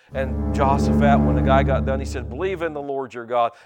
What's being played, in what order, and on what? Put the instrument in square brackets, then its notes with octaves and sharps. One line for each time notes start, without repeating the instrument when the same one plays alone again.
[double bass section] D2 G#2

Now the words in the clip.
And Jehoshaphat, when the guy got done, he said, Believe in the Lord your God.